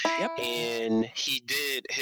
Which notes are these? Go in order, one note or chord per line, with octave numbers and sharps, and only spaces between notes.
E4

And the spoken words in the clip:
Yep. and he did.